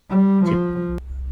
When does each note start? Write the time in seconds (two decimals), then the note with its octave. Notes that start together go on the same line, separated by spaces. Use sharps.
0.10 G3
0.45 F3